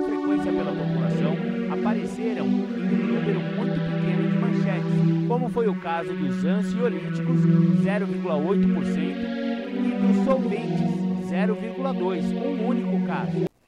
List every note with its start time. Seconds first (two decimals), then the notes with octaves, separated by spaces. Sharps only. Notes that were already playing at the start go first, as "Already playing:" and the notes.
Already playing: D4 F#4
0.29 E3 G3
0.93 F#3 A#3
1.25 F#3 A#3
1.88 G3 B3
2.52 F#3 A#3
2.83 E3 G3
3.48 E3 G3
3.79 E3 G3
4.43 E3 G3
5.37 F#3
6.33 F#3
6.65 E3
7.29 F#3
7.92 F#3
8.56 F#3 A#3
8.87 A#3 C#4
9.52 G3 B3
10.14 F#3 A#3
10.47 E3
10.78 F#3
11.42 F#3
11.73 F#3 A#3
12.37 F#3
13.00 E3 G3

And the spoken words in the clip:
frequência pela população, apareceram em um número muito pequeno de manchetes, como foi o caso dos ansiolíticos, 0,8%, e dos solventes, 0,2%, um único caso,